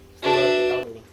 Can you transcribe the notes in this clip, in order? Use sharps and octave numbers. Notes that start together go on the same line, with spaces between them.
D4 F#4 B4 E5